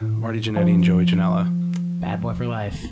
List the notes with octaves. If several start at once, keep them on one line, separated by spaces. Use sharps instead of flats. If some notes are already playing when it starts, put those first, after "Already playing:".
Already playing: A2
F3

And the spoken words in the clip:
Marty Jannetty and Joey Janela, Bad boy for life.